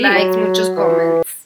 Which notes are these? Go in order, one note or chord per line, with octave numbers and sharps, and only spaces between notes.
F#3
E3